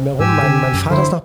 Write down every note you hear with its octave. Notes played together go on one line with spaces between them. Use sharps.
G#2 G4 G#5 E6
D3
F#2
D3 E4 C5